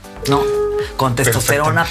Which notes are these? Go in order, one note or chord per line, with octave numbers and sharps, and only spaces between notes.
A#4
G#4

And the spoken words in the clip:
¿no? Con testosterona Perfecto.